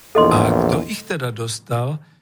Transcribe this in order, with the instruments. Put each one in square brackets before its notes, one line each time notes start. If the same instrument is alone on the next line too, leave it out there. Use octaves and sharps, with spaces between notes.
[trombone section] A#1 E2 [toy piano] A4 D#5 C6